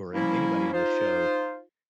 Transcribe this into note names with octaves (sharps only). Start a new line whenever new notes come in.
F3 G3 A#3 C#4 E4
D#4 F4 C5